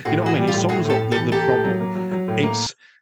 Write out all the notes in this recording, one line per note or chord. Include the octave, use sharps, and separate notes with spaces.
A2 F#4 G#4
E3 F#4 G#4
G3
F4 G4
A2
A2 F#4 G#4
A2 G4 A4
A2
G4 A4
E3
A#3 G4 A4
A2
F#3
A#3
F#3
F#3
A2
A#3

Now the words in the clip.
You know what I mean? It sums up the, the problem. It's,